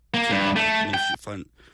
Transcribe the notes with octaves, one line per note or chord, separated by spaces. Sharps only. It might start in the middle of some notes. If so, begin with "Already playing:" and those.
A#3
G2
A3
G5